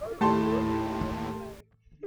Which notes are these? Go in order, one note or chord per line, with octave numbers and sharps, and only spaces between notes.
D#2 A2 A3 E4 G4 A5 C6